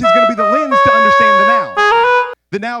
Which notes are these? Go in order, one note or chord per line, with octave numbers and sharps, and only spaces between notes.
E5
D#5
C#5
G#4
A#4
B4